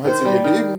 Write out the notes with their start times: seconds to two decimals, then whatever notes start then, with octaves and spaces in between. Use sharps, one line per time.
0.05 D#3 C5
0.25 G3
0.44 D#3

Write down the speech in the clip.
halt so ihr Leben